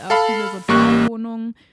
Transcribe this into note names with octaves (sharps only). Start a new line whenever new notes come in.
A4 F5 B5
A1 G3 A#3 C#6 F#6